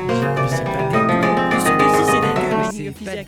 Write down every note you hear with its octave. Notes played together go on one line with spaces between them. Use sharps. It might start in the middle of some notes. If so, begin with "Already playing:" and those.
Already playing: F#3
A#3 C5
C#3
C3 D5
E3
G3
C3
A2 D#5
F3
G#3 D5
C4
G#2 D5
D#3 D#5
G#3 D5
G#2
G2 D#5
D3
F#3 E5
A3